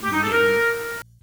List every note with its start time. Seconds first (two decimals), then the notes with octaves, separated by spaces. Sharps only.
0.03 G4
0.12 D#4
0.22 A4
0.32 A#4